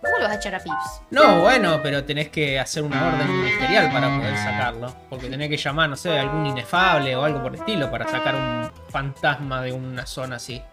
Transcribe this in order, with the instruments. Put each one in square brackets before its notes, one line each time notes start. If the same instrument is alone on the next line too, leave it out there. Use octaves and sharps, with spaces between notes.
[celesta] B4 D5 F5 F6 A6
G5 A5 C6 F#6
[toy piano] D4 A4 [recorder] D#5 [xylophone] E6 C7
[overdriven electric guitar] C3
F#3
G#3
C4
C#3
G#2
[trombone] G#3
F4
A#3
E4
D#4